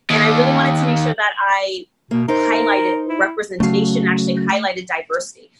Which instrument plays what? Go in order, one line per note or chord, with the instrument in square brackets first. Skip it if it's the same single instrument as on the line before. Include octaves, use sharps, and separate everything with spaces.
[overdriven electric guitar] D#2
[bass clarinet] B2 [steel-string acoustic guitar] A#3
[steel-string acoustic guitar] D#4 C5 [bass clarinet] A#4
[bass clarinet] E4
[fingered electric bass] C#3 F#3 [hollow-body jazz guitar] A3 F5